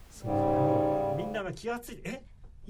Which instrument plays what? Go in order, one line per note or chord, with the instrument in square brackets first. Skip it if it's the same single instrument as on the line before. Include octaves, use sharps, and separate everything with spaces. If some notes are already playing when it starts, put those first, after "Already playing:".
[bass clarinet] G#2 [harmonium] C#3 G3